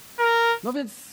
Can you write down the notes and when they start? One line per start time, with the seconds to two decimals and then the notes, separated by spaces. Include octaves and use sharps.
0.19 A#4